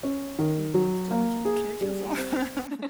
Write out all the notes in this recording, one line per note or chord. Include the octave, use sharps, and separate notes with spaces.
C#4
D#3
F#3
A#3
G#4
G3
C4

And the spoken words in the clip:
in, ich glaube nicht an die Kirche so.